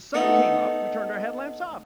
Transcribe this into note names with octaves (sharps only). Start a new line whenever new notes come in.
A3 B3 D#4